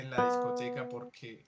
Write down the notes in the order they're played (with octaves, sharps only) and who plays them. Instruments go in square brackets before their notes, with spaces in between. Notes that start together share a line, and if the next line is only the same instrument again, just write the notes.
[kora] B3